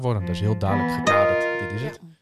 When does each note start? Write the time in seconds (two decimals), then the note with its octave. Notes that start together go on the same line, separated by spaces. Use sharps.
0.20 F3
0.64 E3 B3
1.07 F4 A#4 D#5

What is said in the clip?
worden. Dat is heel duidelijk gekaderd, dit is Ja. het.